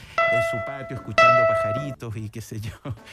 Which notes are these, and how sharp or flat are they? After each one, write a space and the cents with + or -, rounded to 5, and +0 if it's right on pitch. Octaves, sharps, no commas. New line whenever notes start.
E5 +20
E5 -5